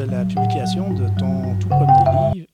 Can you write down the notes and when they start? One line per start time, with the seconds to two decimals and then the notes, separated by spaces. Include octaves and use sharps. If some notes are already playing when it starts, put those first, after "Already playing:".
Already playing: A2
0.09 F#3
0.37 A2 F#5
0.64 F#3
0.91 G2
1.17 F#3
1.44 G2
1.71 C#3 F#5
1.89 G5
1.97 F#2
2.06 E5